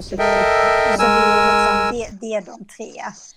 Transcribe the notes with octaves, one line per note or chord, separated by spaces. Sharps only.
A4 A#4 D#5 E5 G5
G#3 A#4 G#5 E6